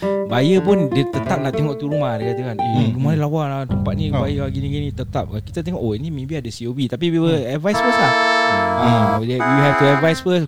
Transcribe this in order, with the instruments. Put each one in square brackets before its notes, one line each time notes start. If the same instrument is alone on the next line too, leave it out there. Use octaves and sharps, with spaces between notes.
[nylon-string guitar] G3
G3
D3
G3
F4
A2
C3
A3
D5
G4
G5
[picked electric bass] F1 D2 G#2 G3
[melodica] A#3 E4 [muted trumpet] A4
[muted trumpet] C4 [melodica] E4 G#4 F#5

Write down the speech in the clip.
Buyer pun Dia tetap nak tengok tu rumah Dia kata kan Eh rumah ni lawa lah Tempat ni Oh. buyer gini-gini Tetap. Kita tengok Oh ini maybe ada COV Tapi we will advise first lah Hmm. Ah, we- have to advise first.